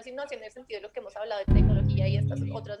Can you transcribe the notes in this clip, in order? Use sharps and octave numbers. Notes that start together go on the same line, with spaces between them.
G#2 C#3